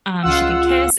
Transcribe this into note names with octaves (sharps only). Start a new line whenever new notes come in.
C#2 F4 F#5 E6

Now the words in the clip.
Um, she could kiss.